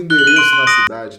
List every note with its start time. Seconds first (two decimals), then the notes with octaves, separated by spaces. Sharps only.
0.10 F#6 G7
0.19 F#7
0.24 F#6 D#7
0.36 C6 D7 F#7
0.53 C6
0.67 D#6 A#6 D7